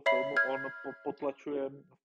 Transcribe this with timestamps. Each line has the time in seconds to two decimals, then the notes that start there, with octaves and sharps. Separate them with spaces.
0.06 C#5 E5 B5 C7 F#7
0.36 F6 G#6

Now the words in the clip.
filmu on potlačuje v